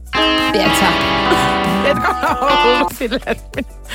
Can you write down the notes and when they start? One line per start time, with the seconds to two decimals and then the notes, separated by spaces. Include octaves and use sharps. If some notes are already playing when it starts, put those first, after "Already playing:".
0.15 C4 D#4 G#4 G5
0.65 E3 G3 C#4
1.25 B3
2.50 F3 D4